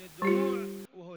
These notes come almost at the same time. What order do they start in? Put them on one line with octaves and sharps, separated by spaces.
G3 G4 F4